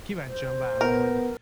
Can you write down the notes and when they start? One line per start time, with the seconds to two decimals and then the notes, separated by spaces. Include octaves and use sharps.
0.27 C5
0.81 B3 A#4